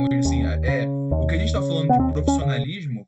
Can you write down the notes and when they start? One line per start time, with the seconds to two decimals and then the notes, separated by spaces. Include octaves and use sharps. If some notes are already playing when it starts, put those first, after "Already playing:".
Already playing: C#4
0.25 D#2
0.68 C#3
1.11 D#2
1.56 C#3
1.89 B3
1.99 D#2 C4
2.28 C#4
2.42 C#3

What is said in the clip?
hoje assim, é o que a gente está falando de profissionalismo,